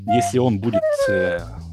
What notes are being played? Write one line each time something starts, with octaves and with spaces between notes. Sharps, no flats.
F5
E5
D#5
D5
C#5
C5